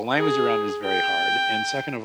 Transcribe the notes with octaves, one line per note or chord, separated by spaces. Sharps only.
G#4
G5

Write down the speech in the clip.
language around it is very hard, and second of